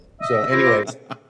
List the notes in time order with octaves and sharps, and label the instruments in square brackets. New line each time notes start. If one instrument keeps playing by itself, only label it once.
[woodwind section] D#5 [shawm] E5
[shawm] E4 [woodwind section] F4 C5 D6 [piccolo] A#6